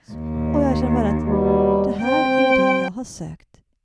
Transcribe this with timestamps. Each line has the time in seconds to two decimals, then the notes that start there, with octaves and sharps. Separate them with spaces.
0.11 D#2
1.25 B2 F#3 G3
2.02 C4 G5